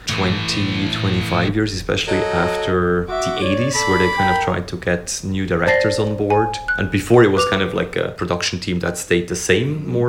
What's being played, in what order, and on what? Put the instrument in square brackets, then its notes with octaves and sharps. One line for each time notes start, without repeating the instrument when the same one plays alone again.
[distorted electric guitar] A2 E3
[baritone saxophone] F#3 [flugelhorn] A4 [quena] D#5
[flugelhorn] F#4 [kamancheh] E5 D6
[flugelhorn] C#5 [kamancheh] D5
[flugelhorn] A4 [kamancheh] D5 D6 [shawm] B5
[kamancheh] A#4 [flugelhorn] G5
[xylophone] C5 D5 A5 A6 A#6 C7
G#5
F#6
B4 D6 F7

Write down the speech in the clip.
20, 25 years, especially after the 80s, where they kind of tried to get new directors on board. And before it was kind of like a production team that stayed the same, more